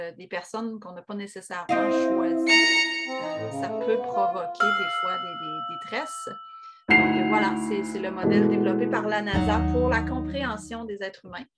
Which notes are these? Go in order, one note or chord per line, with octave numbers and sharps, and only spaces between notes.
C4 E4 D#5 F5
A#5 C#7
C4
D#4
A2
C#3
A3
B4
B3
F4
F5 E6
D2 D#4 E4 F#5 C7 F7
B2 E3 G#3 A3
D#2 F#3 D#4 F#5